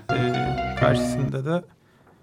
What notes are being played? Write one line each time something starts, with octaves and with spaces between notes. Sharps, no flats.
B2 F5
F#5
C2
F5
D5
B2 D#5